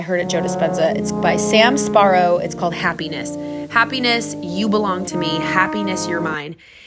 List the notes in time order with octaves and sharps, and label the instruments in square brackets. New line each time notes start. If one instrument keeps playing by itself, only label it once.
[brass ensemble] D2 D3 F3 F#3
F2 D3 F3 G#3
F2 D3 F3
D#2 D3 F3 A#3
F2 D3 F3 D4
G#1 G#2 D#3 D4
G#1 F#2 F3
D2 D3 F3 D#4
G#1 G#2 F3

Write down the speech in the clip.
heard at Joe Dispenza. It's by Sam Sparro. It's called Happiness. Happiness, you belong to me. Happiness, you're mine.